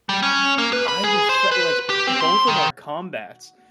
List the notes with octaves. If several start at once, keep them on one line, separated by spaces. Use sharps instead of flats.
G3
C#4
A#3
B4
B5
G#4
C5
B4
G4
C4
C6
D#3